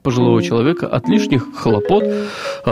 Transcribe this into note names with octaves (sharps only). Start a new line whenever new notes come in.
D4
F3 C#4
F4
B3
G#3 C#4
D4
G#4
B4
G#3 C#5
C#5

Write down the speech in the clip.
пожилого человека от лишних хлопот. Э,